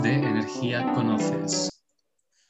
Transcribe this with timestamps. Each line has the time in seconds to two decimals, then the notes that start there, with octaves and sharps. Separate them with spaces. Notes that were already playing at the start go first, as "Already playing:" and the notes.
Already playing: D3 C4 E4
0.22 D4 F#4
0.55 C3
0.65 E2
0.71 F#2
0.80 C4
0.82 E2
0.87 F#2 B3 D4
1.03 G2
1.12 A3
1.20 E3 G3
1.52 F#3